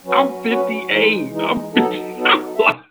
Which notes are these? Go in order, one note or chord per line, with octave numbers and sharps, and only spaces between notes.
F#3 C#4 F#4 B4
F#3 C#4 F#4 B4
E3 G#3 D#4
E3 G#3 D#4
F#3 B3 D#4 A4
F#3 B3 D#4 A4
A4 E5